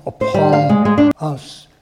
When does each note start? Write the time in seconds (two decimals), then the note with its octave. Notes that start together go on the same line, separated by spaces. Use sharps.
0.21 C5
0.34 G3
0.53 F5
0.69 G#3
0.85 G#3
0.98 D4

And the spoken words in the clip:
upon us